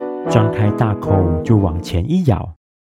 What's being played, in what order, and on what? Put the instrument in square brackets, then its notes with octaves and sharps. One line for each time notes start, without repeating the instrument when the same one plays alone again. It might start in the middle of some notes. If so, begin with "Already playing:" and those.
Already playing: [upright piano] B3 D4 F#4 B4 D5
[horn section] E3 [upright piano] B3 D4 F#4 B4 D5
[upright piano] B2 G#3 B3 E4 G#4
[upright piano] B2 G#3 B3 E4 G#4 [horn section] D#3
[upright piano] D3 F3 A#3 D#4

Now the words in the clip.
张开大口就往前一咬，